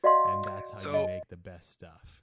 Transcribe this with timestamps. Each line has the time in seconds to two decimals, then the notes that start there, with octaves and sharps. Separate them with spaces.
0.04 F#4 D5 D#5 F5 F#5 C6
0.94 D#5